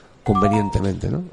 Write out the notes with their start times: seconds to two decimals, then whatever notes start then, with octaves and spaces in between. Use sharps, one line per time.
0.26 F#5
0.35 D6
0.44 F5
0.53 A#5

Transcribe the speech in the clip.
convenientemente, ¿no?